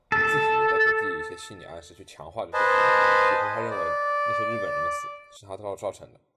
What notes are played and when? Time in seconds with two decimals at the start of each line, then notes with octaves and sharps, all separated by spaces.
0.12 A4
2.54 B4 C5 D#5 G#5 A5
3.71 D5